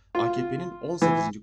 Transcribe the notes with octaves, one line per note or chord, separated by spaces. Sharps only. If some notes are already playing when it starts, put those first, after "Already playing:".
F4
E3